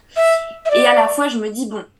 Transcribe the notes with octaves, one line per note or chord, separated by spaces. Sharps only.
E5
E5
D5